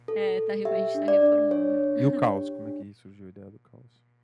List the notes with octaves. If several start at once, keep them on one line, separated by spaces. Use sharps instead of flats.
A4
A4
G4 E5
D4
D5
D4
D4 C#5
D4
D4
G4
D4